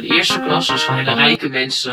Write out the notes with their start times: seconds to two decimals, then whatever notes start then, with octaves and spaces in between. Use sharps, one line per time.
0.11 A#3
0.30 G#3 C4
0.50 F3
0.69 C3 D#4 A#4
0.88 C3
1.08 A#2 A#3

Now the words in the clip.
De eerste klasse dus van hele rijke mensen.